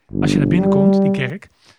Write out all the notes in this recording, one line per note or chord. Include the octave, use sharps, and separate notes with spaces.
G1
G3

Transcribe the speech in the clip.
als je daar binnenkomt, die kerk,